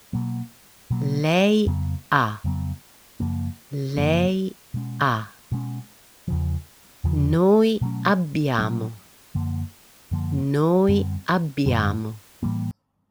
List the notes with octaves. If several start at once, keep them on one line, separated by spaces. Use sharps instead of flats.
B2 F#3 A#3
B2 F#3 A#3
F2 C#3 F#3 B3
F2 C#3 F#3 B3
F#2 C#3 F3 A#3
F#2 C#3 F3 A#3
B2 G#3 C#4
B2 G#3 C#4
E2 C#3 F3
E2 C#3 F3
B2 F#3 A3 C#4
B2 F#3 A3 C#4
F#2 D3 F3 A#3
F#2 D3 F3 A#3
F#2 D3 G3 C4
F#2 D3 G3 C4
A2 E3 G3 A#3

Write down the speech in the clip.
Lei ha. Lei ha. Noi abbiamo. Noi abbiamo.